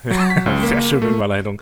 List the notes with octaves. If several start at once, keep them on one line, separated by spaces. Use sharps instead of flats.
F#3
B6
C#2
A#3
A3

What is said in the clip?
Sehr schöne Überleitung.